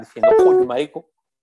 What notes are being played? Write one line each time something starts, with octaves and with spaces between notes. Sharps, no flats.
E5
A4
F#4